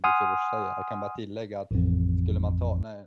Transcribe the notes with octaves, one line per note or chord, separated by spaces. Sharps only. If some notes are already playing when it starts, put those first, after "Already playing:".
F#5 G#5 C6 D#6 F6
A1 F2